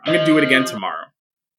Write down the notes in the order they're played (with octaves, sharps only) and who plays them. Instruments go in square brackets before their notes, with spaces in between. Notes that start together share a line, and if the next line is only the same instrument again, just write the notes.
[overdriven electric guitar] F3 [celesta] D#5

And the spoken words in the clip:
I'm gonna do it again tomorrow.